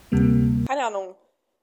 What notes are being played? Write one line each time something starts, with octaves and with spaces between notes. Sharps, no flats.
D2 C3 G3 A#3